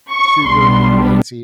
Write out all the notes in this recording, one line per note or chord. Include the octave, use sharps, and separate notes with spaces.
C#6
B1 B2 G3 B3 D4 C6